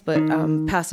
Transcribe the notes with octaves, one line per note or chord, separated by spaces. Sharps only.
D#3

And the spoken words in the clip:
but um, pass